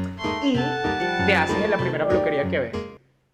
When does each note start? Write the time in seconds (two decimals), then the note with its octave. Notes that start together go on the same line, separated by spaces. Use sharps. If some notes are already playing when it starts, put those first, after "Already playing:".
0.19 A3 C6
0.57 A4 F#5 A5
1.00 F3 G3 C#7
1.49 A3 B5
2.04 G4 D5